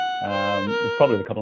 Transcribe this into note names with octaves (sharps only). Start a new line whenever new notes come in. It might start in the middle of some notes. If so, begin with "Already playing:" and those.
Already playing: F#5
C5
A#4